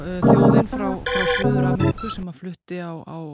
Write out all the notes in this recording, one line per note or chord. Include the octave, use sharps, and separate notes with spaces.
C3 D#3 G3 A3 A#3 C#4
C4
B4 G5 C6 G#6 A6
C#3 B3
G2 C#3 E4 A5
E6